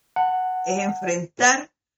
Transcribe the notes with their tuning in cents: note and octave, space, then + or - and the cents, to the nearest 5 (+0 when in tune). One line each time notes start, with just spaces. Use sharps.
F#5 +0 A5 +40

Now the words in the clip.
Es enfrentar